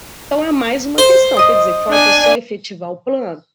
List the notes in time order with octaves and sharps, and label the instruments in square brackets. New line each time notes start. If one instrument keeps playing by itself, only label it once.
[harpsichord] C5
[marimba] D#5 D#6
[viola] D4 G#5